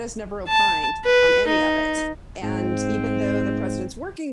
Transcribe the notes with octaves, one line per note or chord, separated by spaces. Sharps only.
A5
B4
D#4
G#2 C4